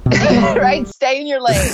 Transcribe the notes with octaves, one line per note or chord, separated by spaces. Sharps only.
B2
G3
A3
F#3
G3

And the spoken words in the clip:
right. Stay in your lane.